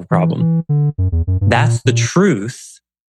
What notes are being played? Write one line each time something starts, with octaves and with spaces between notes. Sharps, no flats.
E3
E3
D3
F#2
E2
F#2
G2
A#2
A#2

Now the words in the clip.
a problem. That's the truth.